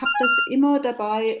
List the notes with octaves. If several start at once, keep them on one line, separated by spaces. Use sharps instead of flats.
F6
G#5
F6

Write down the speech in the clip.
habe das immer dabei,